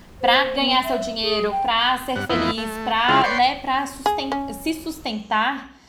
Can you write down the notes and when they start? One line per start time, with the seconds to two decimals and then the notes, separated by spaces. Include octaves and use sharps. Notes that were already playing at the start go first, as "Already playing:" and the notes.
0.22 C5
0.60 B3
0.84 E5
1.22 G#4
1.51 G5
2.16 G2 F#5
2.30 F2 E3 B3 D#4 E4
2.57 A3
3.08 C#3 G#3 E4 F4
3.24 B4 C#5 D5 G5 C6
4.06 G#4
4.32 C#4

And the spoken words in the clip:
para ganhar seu dinheiro, para ser feliz, para né, pra sustentar, se sustentar,